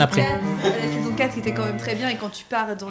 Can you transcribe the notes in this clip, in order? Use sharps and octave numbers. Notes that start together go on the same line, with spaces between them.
G3
D#3
D3
A2
A#2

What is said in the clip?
après. 4, à la saison 4 qui était quand même très bien et quand tu pars dans,